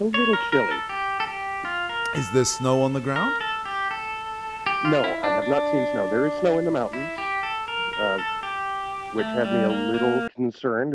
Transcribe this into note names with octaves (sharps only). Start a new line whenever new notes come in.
C#5
A#4
A#4
A4
G4
A4
G4
F4
A#4
A4
A#4
A4
G4
A4
G4
F4
E4
D4
D4
E4
G4
A4
A#4
A#4
A4
G4
A3
G3
A#3
A#3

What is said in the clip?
a little chilly. Is there snow on the ground? No, I have not seen snow. There is snow in the mountains. Uh, which had me a little concerned